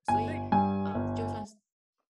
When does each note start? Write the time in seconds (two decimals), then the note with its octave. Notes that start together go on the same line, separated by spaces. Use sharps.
0.08 G1 G#5
0.52 G2 G3 G#5
0.95 G1